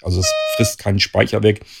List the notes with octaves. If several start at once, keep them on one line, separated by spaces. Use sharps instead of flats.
D#5